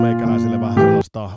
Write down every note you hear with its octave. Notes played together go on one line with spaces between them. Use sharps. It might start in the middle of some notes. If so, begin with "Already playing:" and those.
Already playing: A#2 F4
A#2
A2 E3 G4